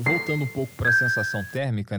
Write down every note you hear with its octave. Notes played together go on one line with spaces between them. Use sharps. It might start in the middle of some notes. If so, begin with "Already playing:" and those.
C7
G6 G#6